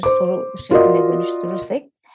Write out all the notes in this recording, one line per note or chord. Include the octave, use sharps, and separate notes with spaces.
C5 D6
F4 F#4 A#4 D5 D#5